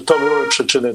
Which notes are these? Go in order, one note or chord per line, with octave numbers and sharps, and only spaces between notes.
A#4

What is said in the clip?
to były przyczyny